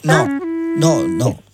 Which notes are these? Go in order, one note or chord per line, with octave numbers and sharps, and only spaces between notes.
F#4
C#4
F#4
E4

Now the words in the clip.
No, no, no.